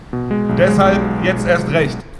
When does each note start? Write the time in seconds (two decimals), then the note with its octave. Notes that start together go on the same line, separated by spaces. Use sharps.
0.13 B2
0.31 G#3
0.49 B1
0.67 G#3
0.85 B1
1.03 B3
1.22 B2
1.39 G#3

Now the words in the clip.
Deshalb jetzt erst recht.